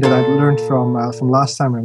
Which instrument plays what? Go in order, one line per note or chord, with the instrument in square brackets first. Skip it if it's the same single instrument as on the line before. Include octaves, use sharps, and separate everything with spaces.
[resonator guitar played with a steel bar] A#2 A4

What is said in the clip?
that I learned from uh, from last time when